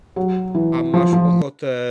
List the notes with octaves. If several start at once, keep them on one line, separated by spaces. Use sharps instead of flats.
F#3
E3
F3
F3